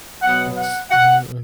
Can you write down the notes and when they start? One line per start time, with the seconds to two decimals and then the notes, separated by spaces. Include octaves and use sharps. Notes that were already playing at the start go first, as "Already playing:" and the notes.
0.22 B2 F#3 B3 F#5
0.57 F#5
0.91 F#5